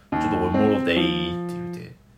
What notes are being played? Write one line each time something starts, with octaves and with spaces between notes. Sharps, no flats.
D#2
C4
F3